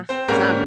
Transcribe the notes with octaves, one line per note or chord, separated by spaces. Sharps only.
C4 C5
G#2 G3 A#3 C#4 A#4